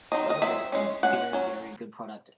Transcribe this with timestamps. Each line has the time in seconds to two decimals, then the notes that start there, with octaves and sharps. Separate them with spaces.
0.12 F#3 C4 D#4 D#5
0.30 D#5
0.42 F#3 C4 E5
0.72 G#3 C#4
1.03 G#3 C#4 F#5
1.33 F#3 C#4